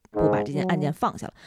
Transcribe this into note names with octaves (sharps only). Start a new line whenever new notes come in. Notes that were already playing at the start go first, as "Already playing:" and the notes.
G#2
F#3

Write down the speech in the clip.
不把这件案件放下了。